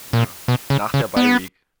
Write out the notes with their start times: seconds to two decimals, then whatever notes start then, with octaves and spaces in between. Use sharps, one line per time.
0.13 A#2
0.48 B2
0.70 C#3
0.94 C#3
1.16 B3